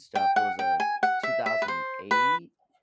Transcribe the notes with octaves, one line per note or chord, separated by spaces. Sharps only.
G5
F#5
G5
G#5
F#5
E5
E5
B4
C5
B4